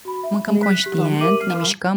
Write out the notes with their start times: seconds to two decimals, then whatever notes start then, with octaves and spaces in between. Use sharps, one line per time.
0.05 F#4 B5
0.23 E5
0.63 F#6 B6
0.86 G4
1.19 G4 A#4 E5 D6 D#7 F#7
1.40 F6 C7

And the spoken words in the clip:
Mâncăm ne conștient, mișcăm, ne da. mișcăm,